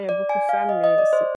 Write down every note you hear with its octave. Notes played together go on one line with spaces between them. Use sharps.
D5
G#5
F5
D#5
D#5
D5
C5